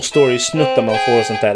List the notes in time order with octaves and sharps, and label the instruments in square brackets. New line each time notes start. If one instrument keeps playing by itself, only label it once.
[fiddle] E5
C4
G#4 G5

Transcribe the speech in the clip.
story-snuttar man får och sånt där